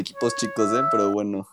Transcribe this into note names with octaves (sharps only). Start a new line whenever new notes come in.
C#5
E5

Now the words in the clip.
equipos chicos, ¿eh? Pero bueno.